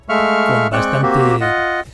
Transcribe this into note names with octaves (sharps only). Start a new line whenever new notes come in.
G#3 A3 E5 F5 C#6 F6
G#3 C4 D5 G5 C#6 F#6
A#3 C4 F#4 G4
F4 D#5 F#5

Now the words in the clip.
con bastante